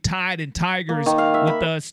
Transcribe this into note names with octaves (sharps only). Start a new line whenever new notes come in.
A#3
D#3
F5
E5
B5